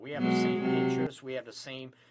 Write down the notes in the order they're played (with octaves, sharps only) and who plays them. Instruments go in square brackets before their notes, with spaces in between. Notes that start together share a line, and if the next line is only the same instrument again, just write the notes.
[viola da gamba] B2 F#3 G#3
C3 F#3